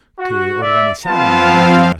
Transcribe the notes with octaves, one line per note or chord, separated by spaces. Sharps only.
F#4
D5 E5
F3 B3 C4 F4 F5 A5